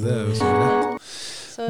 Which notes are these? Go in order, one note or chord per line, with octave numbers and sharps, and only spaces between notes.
A2
B3 D4 G#4 F#5 A#5 C#6